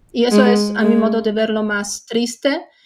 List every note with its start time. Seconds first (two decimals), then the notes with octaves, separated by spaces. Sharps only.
0.31 G#3
0.82 G#3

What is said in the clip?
Y eso es, a mi modo de verlo, más triste,